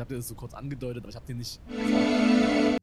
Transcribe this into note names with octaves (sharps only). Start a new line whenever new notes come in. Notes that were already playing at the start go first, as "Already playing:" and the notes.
A3 B3 D4 E5 F5 C#7